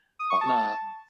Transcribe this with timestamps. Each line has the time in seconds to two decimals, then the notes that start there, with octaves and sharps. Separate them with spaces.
0.19 D#6
0.30 C#6
0.41 A5